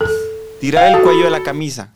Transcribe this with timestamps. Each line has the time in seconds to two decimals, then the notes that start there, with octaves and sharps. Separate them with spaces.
0.01 A4
0.77 F5 G5
0.94 F#4 A4 A5
1.05 B5